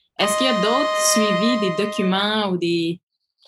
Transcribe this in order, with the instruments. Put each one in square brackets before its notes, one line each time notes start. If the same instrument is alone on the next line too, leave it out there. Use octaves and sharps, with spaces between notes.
[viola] D#5 C6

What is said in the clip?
Est-ce qu'il y a d'autres suivis des documents ou des,